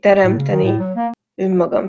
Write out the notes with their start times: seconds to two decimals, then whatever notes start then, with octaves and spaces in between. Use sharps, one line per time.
0.24 A2
0.37 C#3
0.51 D#3
0.63 A2
0.79 F#3
0.96 A#3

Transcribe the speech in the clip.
teremteni önmagam